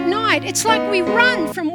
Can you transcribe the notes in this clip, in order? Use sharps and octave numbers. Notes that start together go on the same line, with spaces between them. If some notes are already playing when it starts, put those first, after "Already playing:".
Already playing: C#4 F4
B3 D#4
G#3 B3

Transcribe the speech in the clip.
night. It's like we run from